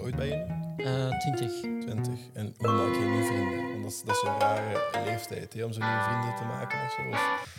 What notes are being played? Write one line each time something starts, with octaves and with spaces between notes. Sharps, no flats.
D#2
D#5
E3
G#4
F#5
F4
A#3
B2
C4 F4 A#4 B4 C#6
B4
C#4
C#4
C3
D5
A#3
F4
G3 D4 B4
A4
C#4 D4 E4 A4 B4 D5